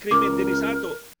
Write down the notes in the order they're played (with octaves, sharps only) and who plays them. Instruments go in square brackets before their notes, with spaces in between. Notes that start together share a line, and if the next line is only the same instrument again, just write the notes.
[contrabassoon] C#2 [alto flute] A#4 [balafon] D6